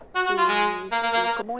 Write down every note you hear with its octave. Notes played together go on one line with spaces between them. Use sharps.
F#4
F#4
F4
G#3
A#3
A#3
A#3
A#3